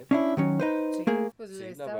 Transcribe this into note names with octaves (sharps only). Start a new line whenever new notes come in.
C#4 D4 E4
D#3 F#3 C#4
D#4 B4 C5
A3 A#3 G#4